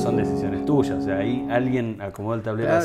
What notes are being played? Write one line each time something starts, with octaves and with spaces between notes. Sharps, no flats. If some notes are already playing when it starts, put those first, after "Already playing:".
Already playing: C#2 F#3 F#4
C#2
C#3
C#3